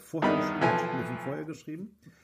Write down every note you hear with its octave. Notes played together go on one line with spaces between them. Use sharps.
E2 G2 D#3 G3 D#4 B5
B1 E3 F3 E4 A4 G#5